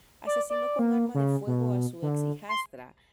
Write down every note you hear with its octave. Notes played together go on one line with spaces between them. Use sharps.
D5
D5
A#3
C#3
B2
D3
C6